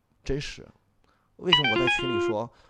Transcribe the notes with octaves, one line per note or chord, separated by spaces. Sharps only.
B5
G5
F4
G#5
F4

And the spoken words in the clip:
真实。为什么我在群里说？